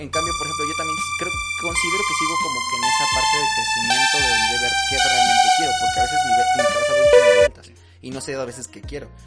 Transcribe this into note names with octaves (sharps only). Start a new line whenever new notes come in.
D6
C6
A5
G5
F#5
F#5
D5
B4